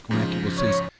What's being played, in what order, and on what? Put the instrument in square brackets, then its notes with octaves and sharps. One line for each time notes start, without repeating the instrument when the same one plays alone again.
[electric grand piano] G#2 C#3 F3
[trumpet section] C#5